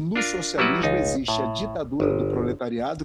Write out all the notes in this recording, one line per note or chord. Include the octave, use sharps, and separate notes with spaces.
D4 F4 A#4
F#3 G3 E4 F#4 B4
C#2 D#4
A2
G1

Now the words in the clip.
no socialismo existe a ditadura do proletariado,